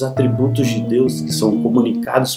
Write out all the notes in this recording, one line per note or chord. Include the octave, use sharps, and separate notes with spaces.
A#2 E5
A#2
A#3
A#3
D#3
D#3
A#3
A#3